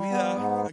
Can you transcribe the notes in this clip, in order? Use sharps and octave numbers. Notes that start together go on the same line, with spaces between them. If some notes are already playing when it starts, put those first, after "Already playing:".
Already playing: G3
B3
G#2